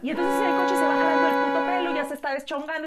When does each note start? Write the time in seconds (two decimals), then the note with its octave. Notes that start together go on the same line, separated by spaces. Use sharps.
0.16 C#4 B4